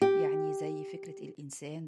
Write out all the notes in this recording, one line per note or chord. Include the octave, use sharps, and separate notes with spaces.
G4